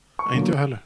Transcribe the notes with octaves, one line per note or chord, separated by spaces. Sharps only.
C#6
D3 F#3 A#3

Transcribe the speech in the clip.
Nej, inte jag heller.